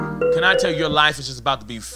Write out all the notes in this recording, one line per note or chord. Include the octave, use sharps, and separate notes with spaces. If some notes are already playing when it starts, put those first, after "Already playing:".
Already playing: D#3 G3 A#3 D4 F4
B4
C5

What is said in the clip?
Can I tell you, your life is just about to be